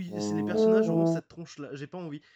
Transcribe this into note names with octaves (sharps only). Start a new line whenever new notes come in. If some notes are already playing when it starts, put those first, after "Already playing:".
G#2
A3
E3